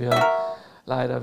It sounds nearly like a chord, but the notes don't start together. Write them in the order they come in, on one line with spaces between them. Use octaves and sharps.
E5 F#4 A#4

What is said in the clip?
wir leider